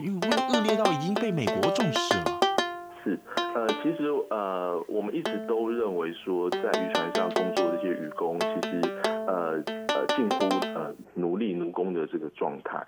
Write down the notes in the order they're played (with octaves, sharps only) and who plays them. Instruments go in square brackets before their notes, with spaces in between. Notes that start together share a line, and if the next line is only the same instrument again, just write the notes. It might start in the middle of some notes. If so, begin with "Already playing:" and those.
[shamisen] A3
D4
C4
D4
A3
C4
A3
A3
G3
A3
F4
F4
F4
G4
F4
F4
D4
A3
G3
A3
D4
A3
A3
G3
A3
A3
G3
A3
A3
D4
D4
C4
D4
C4
A3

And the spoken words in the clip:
因为恶劣到已经被美国重视了。是呃，其实呃，我们一直都认为说，在渔船上工作这些渔工，其实呃。呃，近乎呃奴隶奴工的这个状态。